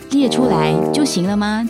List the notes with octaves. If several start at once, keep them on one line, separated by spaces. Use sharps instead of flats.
D#2